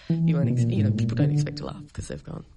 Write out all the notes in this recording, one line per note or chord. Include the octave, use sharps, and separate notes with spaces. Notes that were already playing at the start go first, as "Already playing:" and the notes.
E3
A#2
B2
A#2
G#2
A2
A#2
D3